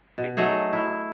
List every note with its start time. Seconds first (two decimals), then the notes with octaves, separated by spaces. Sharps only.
0.18 B2
0.37 F#3 A3 D#4 G#4
0.73 E4